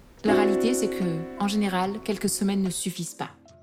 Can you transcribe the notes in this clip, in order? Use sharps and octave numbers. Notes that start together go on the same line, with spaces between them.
C4 D4 E4 F#4